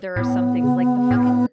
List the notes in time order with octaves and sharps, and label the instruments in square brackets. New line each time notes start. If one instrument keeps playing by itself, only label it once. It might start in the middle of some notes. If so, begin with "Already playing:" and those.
[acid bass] A2 [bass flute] B3
[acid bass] C#3
A2